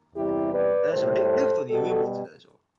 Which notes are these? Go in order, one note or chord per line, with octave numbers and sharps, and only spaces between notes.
E2 C3 G3 E4 G4
B4 D5
A2 G3 A4 C5
B2 G3 F#4 A4